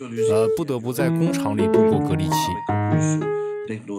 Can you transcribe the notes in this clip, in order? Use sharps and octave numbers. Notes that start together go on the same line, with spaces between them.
A4
E3
C#4
A3
A3
D3
D#3
A#5
G#2
D#3
G#4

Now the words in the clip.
呃，不得不在工厂里度过隔离期。